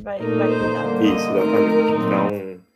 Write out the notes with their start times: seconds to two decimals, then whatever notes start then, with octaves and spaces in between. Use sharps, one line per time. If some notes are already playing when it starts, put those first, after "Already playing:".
0.19 A#2 A3 D#4 A#4
0.48 C5
0.77 D3 G3 A#3
1.06 D#5
1.34 D#3 A3 C4 D#4 A#4
1.91 A#2 F#3 A3 C4 D#4